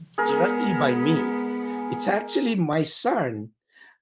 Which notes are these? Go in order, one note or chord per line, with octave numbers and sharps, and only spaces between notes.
G#3 B3 G#4 A#4